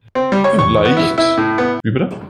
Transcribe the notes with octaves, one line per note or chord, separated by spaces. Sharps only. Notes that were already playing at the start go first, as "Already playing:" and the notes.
C4
G3
C#5
C#6
B3
E4
E4
A2
B3